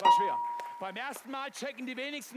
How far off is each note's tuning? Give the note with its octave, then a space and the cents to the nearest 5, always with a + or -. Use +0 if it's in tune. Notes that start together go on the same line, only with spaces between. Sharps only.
A#5 +40